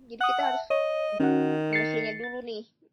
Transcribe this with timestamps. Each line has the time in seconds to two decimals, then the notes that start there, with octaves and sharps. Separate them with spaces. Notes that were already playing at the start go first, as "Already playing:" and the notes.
0.21 F#5 D#6 F#6
0.39 E5 A5
0.70 C#5 D#5
1.20 D#3 C#4 F#4 F#5
1.73 A6 C7 C#7
2.24 A6